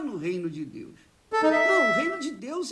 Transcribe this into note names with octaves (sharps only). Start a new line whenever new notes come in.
A4
D#4
E5